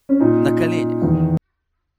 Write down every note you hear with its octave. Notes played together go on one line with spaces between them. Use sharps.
C#4
A#2 D#4
E2 D#3